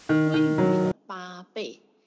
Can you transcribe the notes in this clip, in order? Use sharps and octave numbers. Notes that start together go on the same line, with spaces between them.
D#3
D#3
F#3